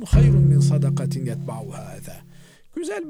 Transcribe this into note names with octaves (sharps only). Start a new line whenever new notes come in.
C#3 F3